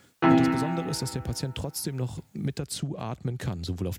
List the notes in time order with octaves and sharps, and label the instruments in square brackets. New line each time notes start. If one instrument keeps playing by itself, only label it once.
[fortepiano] C3 E3